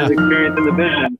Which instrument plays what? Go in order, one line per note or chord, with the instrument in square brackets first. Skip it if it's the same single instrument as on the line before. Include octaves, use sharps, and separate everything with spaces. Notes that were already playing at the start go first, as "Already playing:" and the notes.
Already playing: [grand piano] D#3
F3 F6
D#4
C6
F3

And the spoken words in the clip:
has experience in the business.